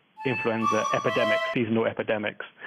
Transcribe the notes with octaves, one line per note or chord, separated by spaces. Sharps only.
A5
C#6 D6
E5 C6